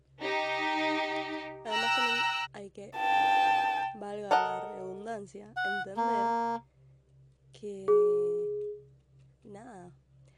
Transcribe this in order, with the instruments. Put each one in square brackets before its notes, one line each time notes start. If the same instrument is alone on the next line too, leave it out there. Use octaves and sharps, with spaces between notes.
[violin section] D#4 G4
G5 A#5 E6 F#6
[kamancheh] G5 A5
[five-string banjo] A4 A#4 D#5 F#5
[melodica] F#5
A#3
[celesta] G#4